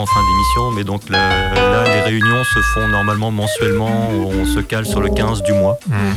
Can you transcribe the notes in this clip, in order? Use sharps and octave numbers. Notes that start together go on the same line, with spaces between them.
C6
G#5
F#5
B3
E5
D6 G#6
D#5
A#4
G#3
E4
D4
C3 G3 G#3
D5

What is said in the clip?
en fin d'émission, mais donc là les réunions se font normalement mensuellement, on se cale sur le 15 du mois. Mmh.